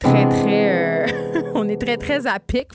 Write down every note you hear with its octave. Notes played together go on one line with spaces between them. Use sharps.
C3 E3 G#3 B3 C4 D4